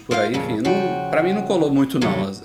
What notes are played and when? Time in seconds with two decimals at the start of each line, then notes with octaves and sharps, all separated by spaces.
0.11 F4 A#4 C5 D5 F5
0.34 F2 A#2 C#3
0.65 C#3 F3 F#4 G5
2.01 D#2 C3 F#3 A4